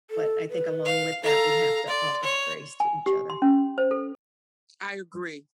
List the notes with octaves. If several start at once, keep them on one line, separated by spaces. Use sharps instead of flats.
A4
B4
F5
A4 F5 A#5
D5 C6
C#5
G#5
G4
C6
C#4
C5
A4